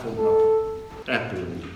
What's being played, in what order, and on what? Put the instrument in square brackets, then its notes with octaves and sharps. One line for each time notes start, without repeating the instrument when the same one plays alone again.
[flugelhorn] A4